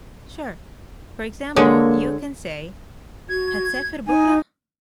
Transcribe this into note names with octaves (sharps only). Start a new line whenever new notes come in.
D3 G#3 A#3 G#4 A4 C#5
F#4 G#6
D#4 G#5